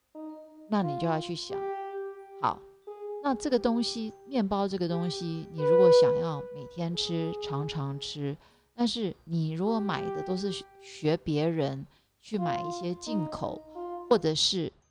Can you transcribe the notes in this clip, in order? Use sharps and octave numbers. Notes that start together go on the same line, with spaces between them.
D#4
F4
G4
G#4
G4
G4
B4
G#4
G4
F4
D#4
F4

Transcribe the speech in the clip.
那你就要去想，好。那这个东西，面包这个东西，你如果想要每天吃、常常吃，但是你如果买的都是学别人去买一些进口，或者是